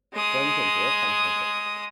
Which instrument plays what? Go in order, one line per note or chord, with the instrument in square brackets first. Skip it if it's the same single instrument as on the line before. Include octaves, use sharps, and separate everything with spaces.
[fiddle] G#3 D#6